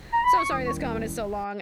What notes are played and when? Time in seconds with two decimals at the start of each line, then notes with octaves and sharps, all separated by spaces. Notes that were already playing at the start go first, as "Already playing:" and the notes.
0.11 A#5
0.24 B5
0.38 C#6
0.50 D#2 D#3 G3 C#4 E4 D#6
0.67 C#6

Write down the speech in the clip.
So sorry this comment is so long.